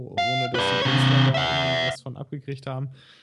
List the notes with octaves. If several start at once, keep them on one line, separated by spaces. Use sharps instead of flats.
F5
B4 D5
C3 C#5
E5 F#5